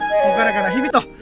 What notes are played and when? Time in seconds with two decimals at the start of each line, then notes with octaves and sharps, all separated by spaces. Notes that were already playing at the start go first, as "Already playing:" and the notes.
Already playing: G#5
0.10 D#5
0.20 C#5
0.29 B4